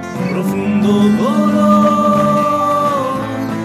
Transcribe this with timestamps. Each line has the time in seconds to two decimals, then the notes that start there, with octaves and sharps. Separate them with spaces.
0.19 F#3
0.42 G3
0.65 G#3
0.90 G#3
1.12 A3
1.36 G#3
1.59 G#3
1.83 A3
2.06 G#3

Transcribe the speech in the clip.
profundo dolor